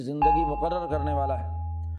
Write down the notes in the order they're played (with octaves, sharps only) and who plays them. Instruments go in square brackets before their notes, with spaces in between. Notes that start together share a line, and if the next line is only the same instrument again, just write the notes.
[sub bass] G#1 [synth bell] G#5
[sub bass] E2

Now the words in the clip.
زندگی مقرر کرنے والا ہے۔